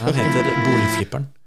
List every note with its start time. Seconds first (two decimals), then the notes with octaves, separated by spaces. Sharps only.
0.15 F3 A3 C4 E4 F4 A#4
0.69 A2 F3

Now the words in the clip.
Han heter Boligflipperen.